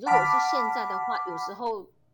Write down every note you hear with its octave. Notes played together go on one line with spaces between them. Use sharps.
F#5 A5 B5 D6 F6 B6